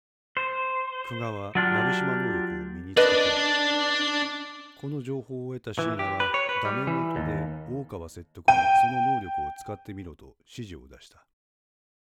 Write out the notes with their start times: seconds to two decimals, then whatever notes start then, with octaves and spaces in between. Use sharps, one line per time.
0.37 C5
1.55 F#3 D4 F4 G4
2.97 D4 B4 D5 D#5
5.79 E3
5.99 G4
6.20 B4
6.34 C#5
6.49 B4
6.65 G3
6.87 E3
7.16 D#2
8.48 G5 D#7